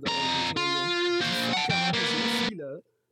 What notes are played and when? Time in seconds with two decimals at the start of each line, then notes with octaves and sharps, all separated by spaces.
0.06 F2 A#5
0.57 F4
1.21 A#3 C5
1.53 F#5 A5
1.70 F3 G5
1.93 A#3 B3